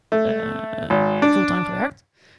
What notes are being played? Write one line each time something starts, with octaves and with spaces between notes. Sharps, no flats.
A3
G#1
D4